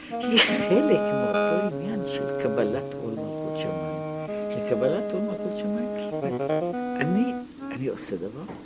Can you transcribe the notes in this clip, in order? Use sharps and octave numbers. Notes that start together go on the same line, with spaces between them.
A#3
B3
G#3
G#3
G#3
C#3
D#3
G#3
G#3
D#3
C#3
B2
C#3
D#3
F3
B3
C#4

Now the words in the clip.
היא חלק מאותו עניין של קבלת עול מלכות שמיים. של קבלת עול מלכות שמיים. אני, אני עושה דבר,